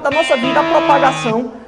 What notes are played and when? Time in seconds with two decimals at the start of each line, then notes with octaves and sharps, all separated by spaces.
0.12 C4
0.44 D#3 E4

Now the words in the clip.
da nossa vida, a propagação